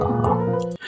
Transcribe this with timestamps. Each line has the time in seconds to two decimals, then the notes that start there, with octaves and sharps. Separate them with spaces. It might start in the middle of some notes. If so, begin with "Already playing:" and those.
Already playing: G#3 B4
0.09 A#2
0.26 F3 A4
0.40 A#4
0.47 F3
0.53 B4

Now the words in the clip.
啊，